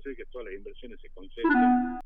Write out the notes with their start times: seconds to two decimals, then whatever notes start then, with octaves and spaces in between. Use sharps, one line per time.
1.44 E4
1.49 D4
1.55 B3